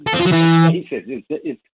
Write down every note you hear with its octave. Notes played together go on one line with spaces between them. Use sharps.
A4
C4
F4
F#3
E3